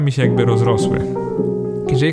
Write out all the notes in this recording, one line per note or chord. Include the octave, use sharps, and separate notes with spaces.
C2 B2 F#3 G#4
G4
G4
G4
C2 B2 F#3
A#4
A4
C2 B2 F#3 G#4
G#4
F#4
G4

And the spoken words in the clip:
mi się jakby rozrosły. Jeżeli